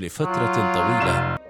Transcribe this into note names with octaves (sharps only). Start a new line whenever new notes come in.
F#3 F4
F1 E7